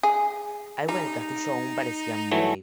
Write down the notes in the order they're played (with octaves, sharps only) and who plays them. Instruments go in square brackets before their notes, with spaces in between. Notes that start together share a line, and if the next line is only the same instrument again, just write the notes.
[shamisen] G#4
[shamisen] G3 A#5 [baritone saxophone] D#4
[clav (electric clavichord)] E3 F#3 A3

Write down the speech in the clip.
Algo en el castillo aún parecía muy